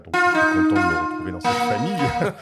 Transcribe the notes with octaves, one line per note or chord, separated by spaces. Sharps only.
F4
D#4
F4
A#3
A#3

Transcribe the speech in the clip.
Donc, je suis content de me retrouver dans cette famille.